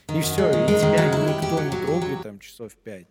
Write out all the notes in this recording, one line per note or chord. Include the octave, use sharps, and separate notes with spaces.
D#3
F#2
G#3
D#3
G#3
D#3
F#3
E4
G4
G4
F#3
F#3
G4
F#3